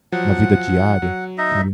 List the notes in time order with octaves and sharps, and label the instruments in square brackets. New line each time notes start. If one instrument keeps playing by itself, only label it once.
[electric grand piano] F3 F#3 [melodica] F#5
[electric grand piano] F#3
[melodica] D#4 D#5 E5